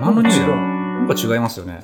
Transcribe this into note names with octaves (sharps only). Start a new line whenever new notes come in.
F#3 C#4 D4 F#4 B5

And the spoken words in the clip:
何の匂いだろう？なんか違いますよね。